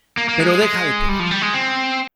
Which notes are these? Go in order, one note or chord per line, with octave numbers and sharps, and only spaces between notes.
A#3
A#3
G#3
G#3
G3
F3
G3
G#3
C4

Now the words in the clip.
pero deja de quejarte.